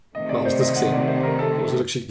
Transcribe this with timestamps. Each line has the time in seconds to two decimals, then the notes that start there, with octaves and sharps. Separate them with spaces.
0.14 C3 D#3 A3 D#5
0.29 D5
0.45 C5
0.60 D#5
0.76 F#5
0.92 D5
1.08 C5
1.23 A#4
1.39 A4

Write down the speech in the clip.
man hast du das gesehen? Du hast wieder geschickt.